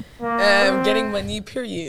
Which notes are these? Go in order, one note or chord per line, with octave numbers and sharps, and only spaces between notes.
A#3
C4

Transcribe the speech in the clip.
Um, getting money, period.